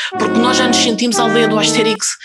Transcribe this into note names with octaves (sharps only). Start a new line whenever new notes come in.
A2 F#3 C4 D#4 F#4
D#2 D#3 A3 D#4 G4
A4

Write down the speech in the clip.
porque nós já nos sentimos a aldeia do Asterix